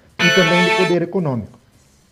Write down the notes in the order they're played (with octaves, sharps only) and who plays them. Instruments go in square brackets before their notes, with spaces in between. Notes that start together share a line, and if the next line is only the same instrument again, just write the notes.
[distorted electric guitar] A3 [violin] C5 F#6
[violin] A4 A5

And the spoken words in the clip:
e também do poder econômico.